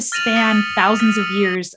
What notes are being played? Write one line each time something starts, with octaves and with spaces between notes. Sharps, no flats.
F6 A6 A#6 D#7 F7 F#7
D#6 F6 A6 B6 C#7
F6 A6 B6 D#7
E6